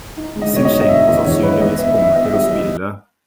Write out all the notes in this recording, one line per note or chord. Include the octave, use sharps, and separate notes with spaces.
D#4
G#3
D#5
B2 C#5
D#5
D#4
D#5
B2 E5
E2 D#5
D#5
E2 C#5
G#3 B4
B3 D#5
B3 E5
D#3 E5
B3 D#5
E5
G3 D#5
G3